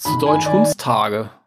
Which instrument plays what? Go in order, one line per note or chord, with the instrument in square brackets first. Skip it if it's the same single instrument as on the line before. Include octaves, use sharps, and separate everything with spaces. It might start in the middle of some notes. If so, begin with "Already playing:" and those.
[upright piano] D#3 B5
G#5
D#3
D5